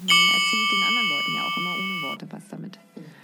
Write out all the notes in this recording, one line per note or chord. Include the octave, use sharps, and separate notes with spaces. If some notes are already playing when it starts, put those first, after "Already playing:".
D6 C#7 F#7 G7